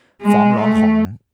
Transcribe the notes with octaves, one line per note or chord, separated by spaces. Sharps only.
G#3
A3